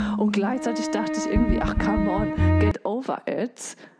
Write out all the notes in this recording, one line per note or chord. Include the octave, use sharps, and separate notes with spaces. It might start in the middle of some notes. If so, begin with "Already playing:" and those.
Already playing: G#3
D#4
B3
A#3
G#3
F#3 D#4
F3
C#3
F2 D#4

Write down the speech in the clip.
Und gleichzeitig dachte ich irgendwie, ach come on, get over it.